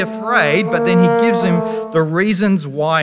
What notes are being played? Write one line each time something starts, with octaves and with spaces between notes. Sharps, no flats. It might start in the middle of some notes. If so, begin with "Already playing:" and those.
Already playing: A3
A#3
A3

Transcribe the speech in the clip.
afraid," but then he gives him the reasons why.